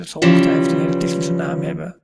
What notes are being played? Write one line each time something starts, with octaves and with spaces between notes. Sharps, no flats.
C#3 E3 F3 G3